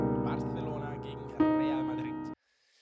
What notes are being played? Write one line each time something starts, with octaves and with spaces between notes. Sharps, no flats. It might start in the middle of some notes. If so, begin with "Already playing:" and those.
Already playing: C#2 B2 G3 A#3 D#4
D#4